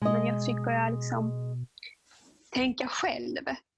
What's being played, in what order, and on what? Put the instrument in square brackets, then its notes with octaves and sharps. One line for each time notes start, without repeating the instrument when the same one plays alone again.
[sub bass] B2 [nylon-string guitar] G#3 D#5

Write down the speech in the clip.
Men jag fick börja liksom tänka själv.